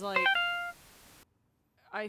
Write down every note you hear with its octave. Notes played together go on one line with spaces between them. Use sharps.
C5
G5
F5